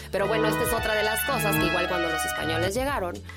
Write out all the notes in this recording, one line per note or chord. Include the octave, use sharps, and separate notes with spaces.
D#3 A3 B4 D#5
F#5 A5
D#3 A3 E5 G#5
D#5 F#5
A2